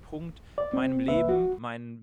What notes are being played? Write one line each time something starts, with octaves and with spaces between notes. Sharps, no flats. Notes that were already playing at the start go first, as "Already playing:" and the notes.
D5
C4
C2 A#3 B4 E5
F#4